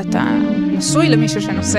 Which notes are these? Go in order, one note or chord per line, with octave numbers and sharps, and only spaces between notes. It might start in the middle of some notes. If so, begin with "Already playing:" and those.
Already playing: F3 D4
A3
B3
G#3
F#3 D#4
C#4
D3
D3
C3
G#3
C4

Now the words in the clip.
אתה נשוי למישהו שנושא